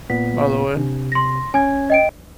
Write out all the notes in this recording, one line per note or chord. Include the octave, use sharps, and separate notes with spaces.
A#2 B3 B6
C3 D4
C6 A#6
C#4 G#5 G#6
D#5 G5 D7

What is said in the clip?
By the way.